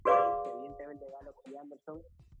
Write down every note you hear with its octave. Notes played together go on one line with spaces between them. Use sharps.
F#4 G#4 B4 D5 F5 D6